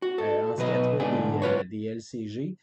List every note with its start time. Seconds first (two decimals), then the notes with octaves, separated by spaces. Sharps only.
0.02 F#4
0.18 A4
0.58 B2 F#3 B4 D#5
1.00 B1 G#2 D3 D5 G#5
1.42 F4 B4 C#5